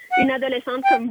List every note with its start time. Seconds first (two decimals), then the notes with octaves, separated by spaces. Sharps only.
0.11 F#5
0.84 G5